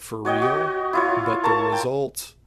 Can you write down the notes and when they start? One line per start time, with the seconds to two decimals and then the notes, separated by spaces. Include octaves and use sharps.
0.25 F#4 C#5 D#5 G5
0.42 F#4
0.93 E4 F4 C#5
1.43 A#4 A5 A#5 C#6
1.72 G5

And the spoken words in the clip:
for real, but the result